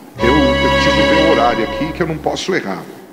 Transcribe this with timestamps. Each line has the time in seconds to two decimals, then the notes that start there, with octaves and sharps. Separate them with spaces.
0.18 C#2 C#5 B5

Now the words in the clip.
eu, eu preciso ver o horário aqui que eu não posso errar.